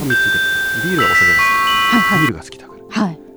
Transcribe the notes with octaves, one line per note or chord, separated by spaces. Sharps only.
G6
E6 B6 F7
B6
C#6
F#7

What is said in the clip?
を3つ受けてて、ビールはお酒が好きだから、はいはい。ビールが好きだから、はい。